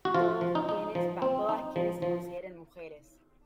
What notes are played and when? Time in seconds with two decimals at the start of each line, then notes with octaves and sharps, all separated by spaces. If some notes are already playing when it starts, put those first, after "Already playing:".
0.05 F#4
0.15 F3 F4
0.41 F3
0.55 D#4
0.69 D#4
0.95 F3
1.22 C4
1.49 D#4
1.76 F3
2.02 F3